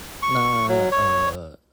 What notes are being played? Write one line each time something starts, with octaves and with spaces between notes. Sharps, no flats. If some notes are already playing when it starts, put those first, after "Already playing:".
C#6
F#3
C#5